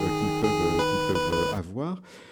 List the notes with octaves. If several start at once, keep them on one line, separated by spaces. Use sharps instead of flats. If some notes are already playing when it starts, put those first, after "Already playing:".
Already playing: D#3 G#4
G#4
B4
B4
B4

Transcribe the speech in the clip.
qu'ils peuvent, qu'ils peuvent avoir.